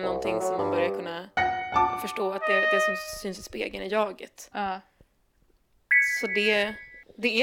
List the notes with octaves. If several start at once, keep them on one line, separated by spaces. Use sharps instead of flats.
C2
A2
F#3
G2
F#5 A#6 C#7
F#5 A5 D6
D#5
G#6 B6 C#7